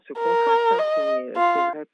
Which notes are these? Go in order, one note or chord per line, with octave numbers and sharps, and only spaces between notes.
A#4
D#5
F4